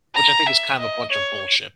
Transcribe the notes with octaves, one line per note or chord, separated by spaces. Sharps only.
A#5
E5
D#5
C#5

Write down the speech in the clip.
which I think is kind of a bunch of bullshit.